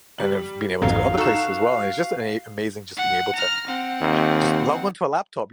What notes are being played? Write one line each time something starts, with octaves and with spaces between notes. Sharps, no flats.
G3 F#7
A1 F2 G#2 F#3 A3 B3 F5
D#4 F#4 A4 C#6 E7
F#5
A#5 F6
C4 F#5
D#2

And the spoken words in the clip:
and I've been able to go other places as well. And it's just an, amazing just being able to just log onto a laptop.